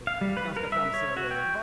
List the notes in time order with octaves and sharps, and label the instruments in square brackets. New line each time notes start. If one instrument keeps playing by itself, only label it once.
[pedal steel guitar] F5
G3
B4
A#4
E5
C#5
F#4
G5